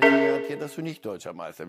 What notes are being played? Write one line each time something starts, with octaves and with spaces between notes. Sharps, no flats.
C#4 G#4 A#4 E5